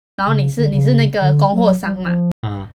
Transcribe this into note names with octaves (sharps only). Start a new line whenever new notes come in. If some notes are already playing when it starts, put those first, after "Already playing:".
C#3
D3
C#3
D3
F#3
G3
F#3
F3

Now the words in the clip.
然后你是你是那个供货商嘛，嗯。